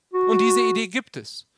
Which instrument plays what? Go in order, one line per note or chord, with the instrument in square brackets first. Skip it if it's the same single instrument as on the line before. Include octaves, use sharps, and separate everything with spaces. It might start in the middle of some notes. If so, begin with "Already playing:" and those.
[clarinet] F#4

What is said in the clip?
Und diese Idee gibt es.